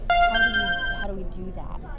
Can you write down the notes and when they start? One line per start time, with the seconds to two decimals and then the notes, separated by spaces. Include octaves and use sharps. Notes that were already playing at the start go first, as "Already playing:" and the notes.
0.10 F5
0.34 G6
0.54 G6